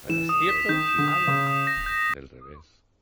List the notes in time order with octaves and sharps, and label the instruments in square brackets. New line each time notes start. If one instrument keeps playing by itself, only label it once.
[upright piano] E3 [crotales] E7
[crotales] D#6
B6
[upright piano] D#3 [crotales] G6
[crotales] E7
[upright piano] D3
[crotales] D#6
[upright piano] C#3 [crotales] D#6
[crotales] D#6
A#6
G6